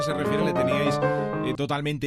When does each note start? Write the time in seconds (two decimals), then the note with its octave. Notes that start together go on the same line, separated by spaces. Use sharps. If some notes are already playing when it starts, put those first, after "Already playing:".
Already playing: D5
0.10 F#2
0.24 G#3
0.41 F3
0.55 F#2 D#5
0.71 G#3 D5
0.86 D3 D5
1.02 D3 C5
1.18 G#3
1.33 D#3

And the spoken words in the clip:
se refiere, le teníais eh, totalmente